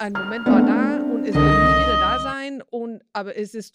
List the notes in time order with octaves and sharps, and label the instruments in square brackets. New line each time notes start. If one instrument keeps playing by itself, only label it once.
[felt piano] F6
[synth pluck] A3 B3 [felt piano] C4 D4
[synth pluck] C2 D3 D#3 [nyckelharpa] D#5